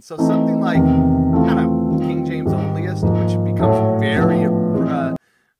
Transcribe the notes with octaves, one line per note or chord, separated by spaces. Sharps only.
E3 A3 C4 D#4
E2 C3 D#3
E3 A3 C4 F4
D#3 G3 C4 F4
G#2 D#3 G3
G#2 F3 A#3 D#4
A2 F#3 A3
A2 F3 G#3 B3 D4
E3 G#3 C4